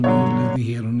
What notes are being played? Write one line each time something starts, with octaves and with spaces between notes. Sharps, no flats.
G2 D3 F#3 C#5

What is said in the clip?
Unidos les dijeron